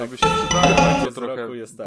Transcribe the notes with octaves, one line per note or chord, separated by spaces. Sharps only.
A4
B5
C#3
C#4